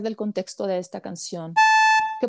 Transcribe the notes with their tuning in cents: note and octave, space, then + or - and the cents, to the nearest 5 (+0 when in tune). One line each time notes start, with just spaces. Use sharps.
A5 -10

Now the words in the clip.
del contexto de esta canción. ¿Qué